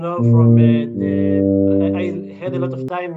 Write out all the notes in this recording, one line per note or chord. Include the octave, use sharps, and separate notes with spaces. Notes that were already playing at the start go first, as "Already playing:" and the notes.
A#2
G2
C3